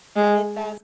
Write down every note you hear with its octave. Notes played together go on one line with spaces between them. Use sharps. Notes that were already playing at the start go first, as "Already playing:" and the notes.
G#3